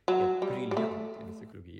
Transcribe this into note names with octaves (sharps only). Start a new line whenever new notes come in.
F#3
G3
G3
A3